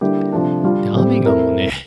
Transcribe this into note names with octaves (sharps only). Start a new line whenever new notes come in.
D3 G3 A#3 E4 G4
C3 F3 A3 D4
D3 G3 D4 F4
A2 G3 C4 G4
A3 C4 E4 A#4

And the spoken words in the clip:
で、アミガもね、